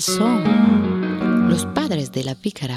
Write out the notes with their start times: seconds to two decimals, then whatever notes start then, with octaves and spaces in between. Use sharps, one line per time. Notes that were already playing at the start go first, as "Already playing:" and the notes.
0.08 F#3
0.26 D#4
0.45 G#3 A#3
0.64 F#2
0.84 F#3
1.03 D#4
1.21 F#3 A#3
1.40 F#2